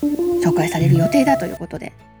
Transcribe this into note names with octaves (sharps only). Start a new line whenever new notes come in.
D4
F4
A6
C#3
E5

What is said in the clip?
紹介される予定だということで、